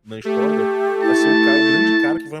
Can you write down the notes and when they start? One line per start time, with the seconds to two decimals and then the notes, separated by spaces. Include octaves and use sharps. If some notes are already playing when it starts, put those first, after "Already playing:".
0.25 A3 G4
1.03 E4 A5